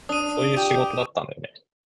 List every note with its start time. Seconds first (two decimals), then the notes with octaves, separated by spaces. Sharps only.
0.09 D4 D#6 D#7
0.57 G4